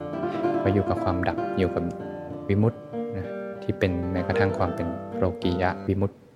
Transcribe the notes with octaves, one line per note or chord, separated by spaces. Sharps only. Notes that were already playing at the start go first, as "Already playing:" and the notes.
Already playing: F2 D3
G3 E4
F4
E4
D3 F4
E4
F4
D3 E4
F4
E4
F2
G3 F4
F2
D3
D3
D3
A#3
G3
G3
G3
A4
G2 C5
A4
A#4
E3 A4
G4
A4
G2
A#3
G2